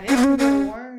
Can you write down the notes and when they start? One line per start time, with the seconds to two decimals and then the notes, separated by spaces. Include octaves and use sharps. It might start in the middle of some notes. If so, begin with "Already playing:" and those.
0.09 C#4
0.17 B3
0.24 C#4
0.39 C#4